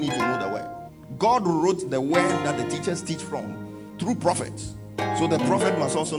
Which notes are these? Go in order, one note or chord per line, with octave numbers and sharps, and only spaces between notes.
B2 G#5
F4 C5
D3 C4 F4
G#2 G3 G#3 E4 F#5 G#5
A2 C#3 B3 F#4 D5 B5
G3 A#3 A4 D#5 F#5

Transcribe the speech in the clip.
need to know the word. God wrote the word that the teachers teach from through prophets. So, the prophet must also